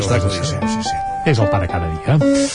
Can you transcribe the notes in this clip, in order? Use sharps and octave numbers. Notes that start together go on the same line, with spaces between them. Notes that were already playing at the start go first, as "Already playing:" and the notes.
D3
A3
G5
D4
G4
C#4